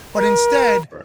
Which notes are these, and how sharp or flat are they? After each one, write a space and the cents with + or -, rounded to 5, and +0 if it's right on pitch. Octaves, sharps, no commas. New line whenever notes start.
A#4 +35